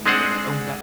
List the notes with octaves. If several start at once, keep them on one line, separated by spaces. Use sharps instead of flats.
G#3 C4 D4 G#4 C5 F#5